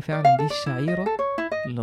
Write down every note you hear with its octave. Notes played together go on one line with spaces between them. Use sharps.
D5
F5
A4
D5
E4
D#5
A4
C#5
E4
D#5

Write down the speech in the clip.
فعلا دي الشعيرة اللي